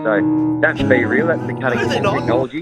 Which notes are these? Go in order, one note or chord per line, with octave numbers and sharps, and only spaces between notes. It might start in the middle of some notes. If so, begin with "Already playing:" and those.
Already playing: D#3 D#4
E2 B2
G#2 C#3 E3 C#4
C#4
B3
A#3
B2 B3
A#2
A#3
B2 B3
C#3 C#4
E2 B2
E4